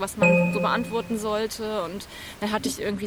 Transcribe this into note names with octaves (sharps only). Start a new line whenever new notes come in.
F3 D#7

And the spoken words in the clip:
was man so beantworten sollte. Und dann hatte ich irgendwie